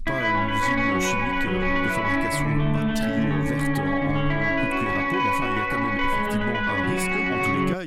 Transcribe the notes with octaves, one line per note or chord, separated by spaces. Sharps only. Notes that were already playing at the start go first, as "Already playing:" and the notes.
E4
B4
C#4
B4
C#4
C#4
F#3
B4
C#4
B4
F#3
C#4
B4
E4
C#4
E4
D3
D3
A3
A3
A3
C#4
D3
C#4
D3
C#4
C#4
C#4
D3
C#4
E4
C#4
B4
F#4
C#4
C#4
B4
C#4
F#4
B4
C#4
C#4
B4
G#3
G#3
B4
B4
C#4
F#3
F#4
C#4
F#4
C#3
F#3